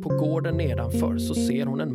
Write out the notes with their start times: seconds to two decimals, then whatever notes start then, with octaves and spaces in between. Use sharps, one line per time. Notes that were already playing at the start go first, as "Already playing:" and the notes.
Already playing: F#3
0.10 C#3 C5
0.52 F2
0.94 A#3
1.36 A#3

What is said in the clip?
på gården nedanför så ser hon en